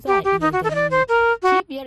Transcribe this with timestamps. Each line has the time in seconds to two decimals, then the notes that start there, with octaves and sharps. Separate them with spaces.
0.07 G4
0.24 G4
0.41 D#4
0.53 F#4
0.64 A4
0.70 D#5
0.75 D5
0.91 C5
1.09 A#4
1.43 F#4